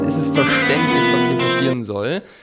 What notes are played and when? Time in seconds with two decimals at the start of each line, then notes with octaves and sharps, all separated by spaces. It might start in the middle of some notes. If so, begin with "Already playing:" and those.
Already playing: G2 D#3 G3 A#3 C#4
0.36 D4
0.49 C4
0.62 B3
0.76 B3
0.88 C3 F3 A#3 B3
1.40 C4